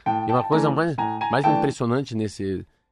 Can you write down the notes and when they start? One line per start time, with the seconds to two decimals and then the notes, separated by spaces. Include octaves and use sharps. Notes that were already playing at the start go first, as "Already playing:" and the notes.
0.06 A2 G5 A5
0.29 G5 A5
0.44 A5
0.52 E3 A3 D4 G#5 A#5
0.98 A2 G#5 A#5
1.21 G#5 A#5
1.44 E3 A3 D4 G5 A5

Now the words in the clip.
e uma coisa mais, mais impressionante nesse,